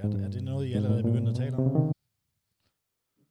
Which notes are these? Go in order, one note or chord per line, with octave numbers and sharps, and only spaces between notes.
G#2
G2
G#2
A2
A#2
B2
C3
C#3
D#3